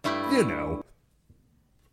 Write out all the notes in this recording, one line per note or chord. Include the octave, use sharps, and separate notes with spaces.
G2 A3 E4 G5 B5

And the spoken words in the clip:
you know,